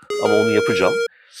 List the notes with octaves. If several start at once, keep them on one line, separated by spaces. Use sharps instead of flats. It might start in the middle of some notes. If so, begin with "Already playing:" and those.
G#4
A#4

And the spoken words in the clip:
Ama onu yapacağım.